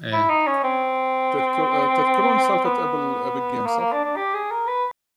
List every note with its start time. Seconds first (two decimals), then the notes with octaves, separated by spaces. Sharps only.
0.13 E4
0.30 D#4
0.47 C#4
0.63 C4
2.65 B3
3.66 A#3
3.79 A#3
3.92 D4
4.04 D4
4.16 G4
4.34 G#4
4.51 A#4
4.67 B4